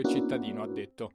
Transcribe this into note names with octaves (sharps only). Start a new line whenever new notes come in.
A#3 B3 C#4 D4 E4 F#4